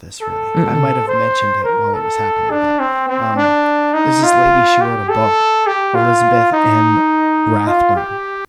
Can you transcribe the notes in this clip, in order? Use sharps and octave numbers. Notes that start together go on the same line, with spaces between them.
A4
C5
A#4
A4
D4
C4
C4
D4
D#4
F4
G4
A4
G4
F4
D#4
F4
G4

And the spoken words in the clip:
this really. I might have mentioned it while it was happening, but um, there's this lady. She wrote a book, Elizabeth M. Rathburn,